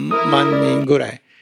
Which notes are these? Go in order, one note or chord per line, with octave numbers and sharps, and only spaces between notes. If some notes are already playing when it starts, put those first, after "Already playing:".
E4 A#4 D#6
D5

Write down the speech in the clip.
万人ぐらい